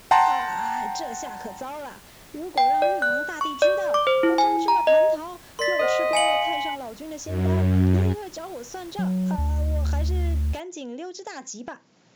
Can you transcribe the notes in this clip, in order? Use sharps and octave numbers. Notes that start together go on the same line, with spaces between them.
F#5 G5 A5 A#5 C6
G5
D5
F#6
C#6
D5
D6
C5
E4
G#5
A#5
D#5
A#4 D5 C6 A6 B6
A#4 C5 D#5 F#5
E5 F5 G#5 C#7 F#7
F#2
F#3
D2